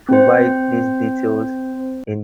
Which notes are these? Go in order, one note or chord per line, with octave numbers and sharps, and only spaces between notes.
C4 C5